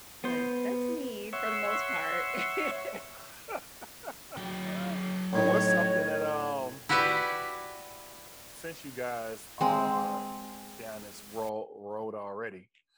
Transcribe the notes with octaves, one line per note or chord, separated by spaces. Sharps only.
B3 C5
C#5 E5 F#5 C6 C#6 E6
F#3 G5
A1 A2 D#3 C#5
E4 F#4 G4 B4 D5 E5
G#3 C4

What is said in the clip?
but that's me for the most part. What's something that um since you guys are down this road road already,